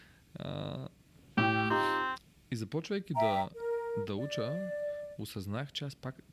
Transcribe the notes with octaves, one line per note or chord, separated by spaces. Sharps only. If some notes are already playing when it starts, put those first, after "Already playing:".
A2 E4 G4 G5
C4 D#4 F4 G4
E5 G5 A#5
A#4
D5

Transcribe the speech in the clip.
А, и започвайки да, да уча, осъзнах, че аз пак